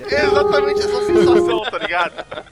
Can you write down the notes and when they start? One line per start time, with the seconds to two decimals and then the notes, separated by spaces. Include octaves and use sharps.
0.12 G#4
0.23 G4
0.32 G#4
0.77 G#4
1.09 F4
1.24 F4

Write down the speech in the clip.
Cara, é exatamente essa sensação, tá ligado?